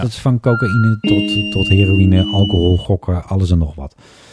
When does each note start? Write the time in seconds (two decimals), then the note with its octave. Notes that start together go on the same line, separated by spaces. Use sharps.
0.46 F6
1.04 G#3 D#4 F7
2.16 F#7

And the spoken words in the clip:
dat is van cocaïne tot, tot heroïne, alcohol, gokken, alles en nog wat.